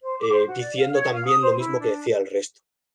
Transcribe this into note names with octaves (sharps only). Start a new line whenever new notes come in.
C5
D6
C5
F#4
D5
F5
C#5
F5
D#6
C5
E4
D4